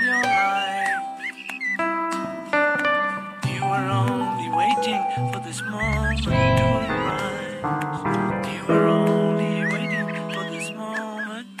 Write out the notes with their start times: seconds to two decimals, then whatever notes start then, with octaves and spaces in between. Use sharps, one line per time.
0.23 G5
1.79 E4
2.53 D4
2.85 D5
3.44 C3
3.62 G5
3.77 C4
3.91 A#2
4.04 B3
4.21 A5
4.53 G#5
4.77 B4
4.93 G5
5.17 B2
5.83 C#2
6.27 F#1 A#2 D#3 E3 G#3 C4 E4
6.89 D#3 B3 G#4
7.09 G#3 C5
7.64 D3 D#3
8.05 A#2 D#3 G3 E4 G4 G#4
8.30 B4 C5 D5 G5
8.69 E3 G#3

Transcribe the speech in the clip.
your life, you were only waiting for this moment to arise. You were only waiting for this moment